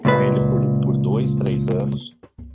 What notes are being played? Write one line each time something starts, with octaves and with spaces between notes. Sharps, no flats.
C#2 A#2 B4